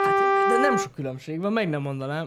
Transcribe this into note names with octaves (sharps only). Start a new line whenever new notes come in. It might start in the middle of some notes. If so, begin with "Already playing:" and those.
Already playing: G4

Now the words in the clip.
Hát, de nem sok különbség van, meg nem mondanám.